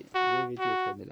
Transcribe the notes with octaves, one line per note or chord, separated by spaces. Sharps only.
F#4
F#4